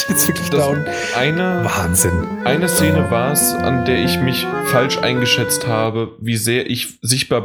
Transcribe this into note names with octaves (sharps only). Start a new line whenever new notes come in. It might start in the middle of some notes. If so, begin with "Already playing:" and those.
Already playing: C#5
D3
F2
F3
F2
A3 B4
F4
A3
A3
A3
F4
A3
A3
F3 B4
G#3
A4
G#3
F3 B4
F3 B4
F#2
F3 F4
F3
B3
B3
F2
B3
F2
F3
B3
F3
F#4
D3 G#4
F3 C#5
B4
F3 A4
D3
D3 B4
D3
D3
D3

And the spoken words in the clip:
Jetzt wirklich das da und eine, Wahnsinn. Eine Szene war es, an der ich mich falsch eingeschätzt habe, wie sehr ich sichtbar